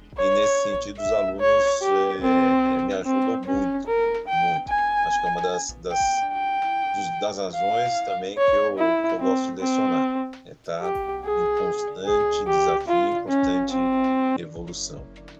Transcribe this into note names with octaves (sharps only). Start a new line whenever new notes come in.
C#5
E5
C#5
G4
C4
C4
C#4
A#4
G5
G#5
G5
G5
F5
C#5
E4
C4
C4
G4
G#4
G#4
G4
F4
C#4
C4